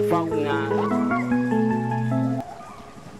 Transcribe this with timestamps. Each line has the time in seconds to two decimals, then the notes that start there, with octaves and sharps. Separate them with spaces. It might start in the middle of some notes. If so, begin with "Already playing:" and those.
Already playing: A2 G#3 G#4
0.11 E3
0.31 A2 A4
0.51 E3
0.70 G#3 B4
0.91 B3 E5
1.11 B2 F5
1.31 B2 G#5
1.51 A3 A5
1.71 B2 A5
1.91 A3 G#5
2.11 C4 E5